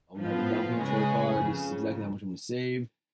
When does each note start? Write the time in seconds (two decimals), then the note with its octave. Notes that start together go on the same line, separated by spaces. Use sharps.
0.20 A2 F3 B3 F4 B4
0.77 C#3 G#3 C#4 G#4 B4
1.34 F2 C#3 F3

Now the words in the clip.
I want to have a down payment for a car. This is exactly how much I'm going to save.